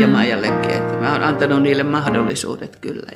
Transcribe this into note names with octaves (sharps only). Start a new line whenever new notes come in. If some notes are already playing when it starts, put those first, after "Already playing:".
Already playing: F3 G#3 C4
A#2 F3 A#3 D#4
G3 C#4 G4 A#4
A#2 G#3 C#4